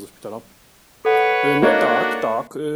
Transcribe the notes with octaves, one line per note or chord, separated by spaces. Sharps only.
A4 B4 C#5 F#5
A#3 D4 D#4 F#4 C#5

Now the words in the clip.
do szpitala. No tak, tak,